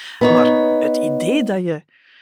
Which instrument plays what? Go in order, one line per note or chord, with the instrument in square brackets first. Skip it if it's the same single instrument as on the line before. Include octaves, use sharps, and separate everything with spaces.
[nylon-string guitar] B3 D#4 C#5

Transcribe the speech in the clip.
Maar het idee dat je